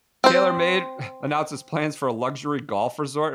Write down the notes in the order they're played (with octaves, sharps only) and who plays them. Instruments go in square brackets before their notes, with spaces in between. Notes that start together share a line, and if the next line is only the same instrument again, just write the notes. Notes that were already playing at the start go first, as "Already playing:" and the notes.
[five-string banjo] C4 C5